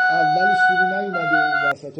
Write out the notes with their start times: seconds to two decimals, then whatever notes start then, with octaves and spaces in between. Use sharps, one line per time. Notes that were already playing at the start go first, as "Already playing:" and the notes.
Already playing: F#5
1.14 F5
1.34 F#5
1.54 F5